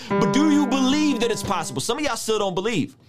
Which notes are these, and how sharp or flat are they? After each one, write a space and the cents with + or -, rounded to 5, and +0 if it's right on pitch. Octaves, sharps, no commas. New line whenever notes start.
G3 +25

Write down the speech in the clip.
but do you believe that it's possible? Some of y'all still don't believe.